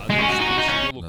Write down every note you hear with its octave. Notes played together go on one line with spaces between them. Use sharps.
G#3
C#4
F#4
D#4
F#4
D#4
C#4